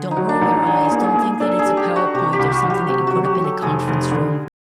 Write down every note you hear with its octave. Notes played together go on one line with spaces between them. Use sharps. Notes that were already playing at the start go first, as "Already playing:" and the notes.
Already playing: D3 G#4
D#4
F#3
D4
A1
D#4
D4 G#4
G#4
A#3
G#4
A#3
G#4
D4 A4
G#4
G3
G4
D4
F#4
C3 G4
G4
C2
F#4
F#3
G4
C3 F#4
F#4
F#3
G4
F#3
A4
F1 G#4
F1
D3